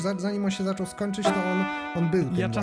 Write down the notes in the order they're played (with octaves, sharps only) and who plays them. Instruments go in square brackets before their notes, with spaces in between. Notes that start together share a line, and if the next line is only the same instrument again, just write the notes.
[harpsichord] G3 E4 [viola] D4